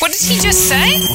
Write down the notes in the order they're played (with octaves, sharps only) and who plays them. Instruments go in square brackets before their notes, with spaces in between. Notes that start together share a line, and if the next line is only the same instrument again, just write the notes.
[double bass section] F#3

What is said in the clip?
What did he just say?